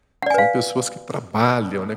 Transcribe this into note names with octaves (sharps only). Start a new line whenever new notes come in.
B4 D5 F5 F#5 G#5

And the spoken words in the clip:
São pessoas que trabalham, né?